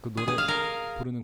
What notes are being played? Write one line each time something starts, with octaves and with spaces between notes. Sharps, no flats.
G#4
G#4
F5
A#4